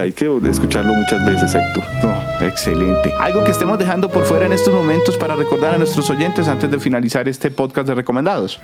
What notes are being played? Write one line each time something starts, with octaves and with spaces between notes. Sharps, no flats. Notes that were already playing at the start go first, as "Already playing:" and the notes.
D#2 C#3 E3 G#3
F#5
F#2 C#3 E3
F5
C2 C3 D#3 E5
E5
C#2 B2 G3 D#5
A2 E3 G#3
G2 E3 G#3 C#5
B4
A2 F#3
A#4
G#2 D#3 F#3
G#4
G#2 E3 G#3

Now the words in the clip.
Hay que escucharlo muchas veces, Héctor. excelente. Algo que estemos dejando por fuera en estos momentos para recordar a nuestros oyentes antes de finalizar este podcast de recomendados.